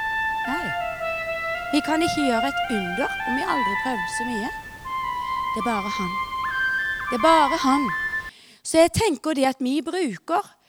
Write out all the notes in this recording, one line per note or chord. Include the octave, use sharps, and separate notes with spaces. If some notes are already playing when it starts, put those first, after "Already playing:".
Already playing: A5
F5
F5
E5
E5
E5
F5
G5
A5
B5
A5
C6
B5
C6
B5
C6
D6
C6
A6
G6
A6
C6
D6
C6
B5
C6
C6
A6
A6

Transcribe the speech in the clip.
Nei. Vi kan ikke gjøre et under om vi aldri prøvde så mye. Det er bare han. Det er bare han. Så jeg tenker det at vi bruker